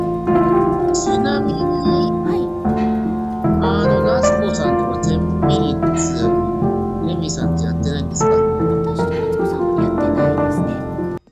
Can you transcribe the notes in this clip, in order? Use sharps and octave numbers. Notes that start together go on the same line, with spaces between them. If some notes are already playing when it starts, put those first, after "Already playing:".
Already playing: A1 A2 F4
A1 F4
E4
F4
G4
F3
F4
A2 G4
G4
A1
F4
A1 F4
F3
D2
F3
E1 E4
A#4
D3 C5
C5
D2 D5
F3 F4
E1
D3 E4
E2 E4
F1 F4
F1 G4
E3
E2
F1
F1 A4
E3 A4
F2 A#4
A4
F3 G4
F4
F1 E4
D4
D3 D4
D4
F2
F3